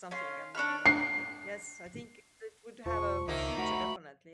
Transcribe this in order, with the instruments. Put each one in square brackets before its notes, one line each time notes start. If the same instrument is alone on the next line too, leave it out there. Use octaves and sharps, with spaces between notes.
[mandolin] C#4 F4 F5 C6
D4 C#5 B5 F6
[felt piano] C7
[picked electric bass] E1 [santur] F3 [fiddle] C#6
[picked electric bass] C#2 [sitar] D#3 A#3 [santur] C5 C#5 [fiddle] E5
[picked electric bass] A3 [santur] F#4 E5 [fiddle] B5 C#6